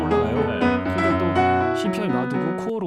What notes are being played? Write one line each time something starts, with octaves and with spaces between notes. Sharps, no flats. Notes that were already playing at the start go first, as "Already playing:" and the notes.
Already playing: E2
G#3 G#4
B3 A4
F#2 B3 B4
F#2
E4 E5
F#2
B2 F#4 F#5
E4
F#3
B3
F#3